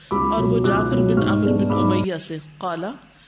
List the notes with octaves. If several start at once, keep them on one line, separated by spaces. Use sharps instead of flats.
C#2 B5 D6
B2 F#3
C#2 D6 F#6
B2 F#3
G#2 C#6 F6
G#3 B3 D4
G#2 B5 D6